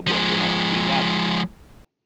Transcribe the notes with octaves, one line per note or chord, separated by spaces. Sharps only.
F3 G#3